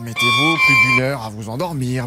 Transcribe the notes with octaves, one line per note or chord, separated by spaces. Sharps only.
C#6 D6
C6 D7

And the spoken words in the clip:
Mettez-vous plus d'une heure à vous endormir?